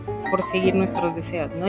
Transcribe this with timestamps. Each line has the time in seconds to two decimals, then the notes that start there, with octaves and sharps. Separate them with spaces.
0.07 G#4
0.24 G5 A#5 A#6 B6
0.42 C6
0.61 G#1 A#3 F5 C#7
0.95 G5 G#5 A#5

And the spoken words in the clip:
por seguir nuestros deseos, ¿no?